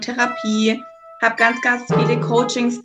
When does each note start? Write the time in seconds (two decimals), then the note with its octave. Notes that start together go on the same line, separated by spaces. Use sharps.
0.20 E5
1.37 C6 A6 D7
1.89 D#3 F3 G3 G#4 A4
2.37 G#4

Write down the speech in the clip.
Therapie, habe ganz, ganz viele Coachings